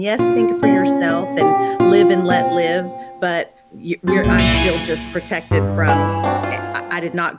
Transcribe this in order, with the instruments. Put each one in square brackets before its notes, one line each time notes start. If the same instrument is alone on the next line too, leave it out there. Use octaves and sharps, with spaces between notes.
[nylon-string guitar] F4
C#4
C#4
G4
F4
C4
[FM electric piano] F#3 C6 A6 [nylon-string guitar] C4 G#4
[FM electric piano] C2 E5 [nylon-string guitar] A#2
[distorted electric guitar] E3
[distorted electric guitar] B2 G#5 [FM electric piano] E4
[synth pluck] G2
[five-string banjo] E3 E4
C4 D4 F#4
F4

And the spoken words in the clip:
yes, think for yourself and live and let live, but we're I'm still just protected from I did not